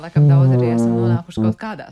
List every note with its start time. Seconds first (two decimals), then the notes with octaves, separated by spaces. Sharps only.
0.16 D3
0.28 C#3
0.41 C3
0.53 B2
0.65 A#2
1.37 A2